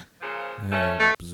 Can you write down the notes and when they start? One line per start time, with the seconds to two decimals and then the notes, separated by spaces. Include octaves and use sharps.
0.21 A#2 C#3 F3
0.72 A3 C#4
0.99 B2 A3